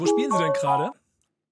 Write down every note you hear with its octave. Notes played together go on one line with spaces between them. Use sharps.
E4 G#4 G#5
C#5 D#5 A5 C#6
C#5
F#5 G#5 B5